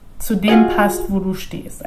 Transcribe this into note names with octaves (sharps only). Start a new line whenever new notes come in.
F4 F#4 G#4 D#5